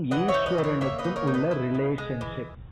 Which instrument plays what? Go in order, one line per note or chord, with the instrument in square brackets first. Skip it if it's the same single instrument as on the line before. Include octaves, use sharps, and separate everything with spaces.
[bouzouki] E3 D#5 F#5
C#5 E5
D#4
B4 D#5
E3
A#4 C#5
A#3 C#5 E5
B4 D#5
D#4
A#4 C#5
D#4
B4 D#5
E4
B3
G#3
E3